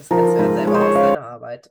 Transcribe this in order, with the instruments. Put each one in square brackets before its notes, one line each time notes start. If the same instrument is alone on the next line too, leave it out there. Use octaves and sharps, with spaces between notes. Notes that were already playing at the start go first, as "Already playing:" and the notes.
[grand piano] F3 [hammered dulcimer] A#4
[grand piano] G#2 [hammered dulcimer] B4
[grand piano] G#3 [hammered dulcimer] C#5
[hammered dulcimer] C5
C#5
[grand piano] C#4 [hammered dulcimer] F5